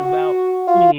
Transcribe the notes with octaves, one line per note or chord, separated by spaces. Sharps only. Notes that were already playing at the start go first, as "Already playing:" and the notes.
Already playing: F#4
F4